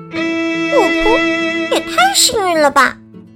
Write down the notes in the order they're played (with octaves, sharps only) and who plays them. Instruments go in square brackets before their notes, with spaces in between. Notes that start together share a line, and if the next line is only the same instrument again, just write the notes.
[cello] E4 E5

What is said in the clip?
：“普普。”也太幸运了吧！